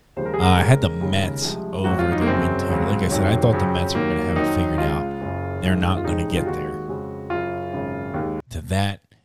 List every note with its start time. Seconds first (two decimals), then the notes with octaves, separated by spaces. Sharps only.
0.16 D#2 C#3 F3 G#3 C5
0.26 A#4
0.34 G#4
0.41 A#4
0.58 F2 C#3 G#3
1.00 D#2 C#3 G#3
1.42 C2 C3 F3 G#3
1.84 G#1 G#2 F#3 F#4
1.99 F4
2.12 D#4
2.21 A#3
2.26 F#1 F#2 C#3 F#3 C4
2.68 C#2 C#3 F#3
3.10 F1 F2 D#3 F#3
3.52 F2 C#3 F#3
3.95 D#2 D#3 F#3 A#3
4.36 F2 D#3 F#3 D#4
4.78 C#2 C#3 G#3 F4
5.21 F#1 F#2 C#3
5.62 F#1 F#2 D#3 G#3
5.97 F4
6.04 F1 F2 C#3 G#3 D#4
6.37 F4
6.46 D#2 D#3 G#3 F#4
6.88 F2 C#3 G#3
7.30 F#1 F#2 C#3 F4
7.73 G#1 F#2 C#3
8.14 D#2 D#3 G#3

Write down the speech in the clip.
Uh, I had the Mets over their win total. Like I said, I thought the Mets were going to have it figured out. They're not going to get there. To that,